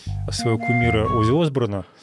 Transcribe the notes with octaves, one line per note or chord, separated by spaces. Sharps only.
G1
A#3 F5
F5
E2
G1 F#3 B3 C#6
E1